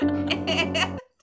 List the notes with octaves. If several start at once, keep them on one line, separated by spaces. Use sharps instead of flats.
F#1 D4
F#1
F#1
F#2
F#2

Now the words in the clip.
And,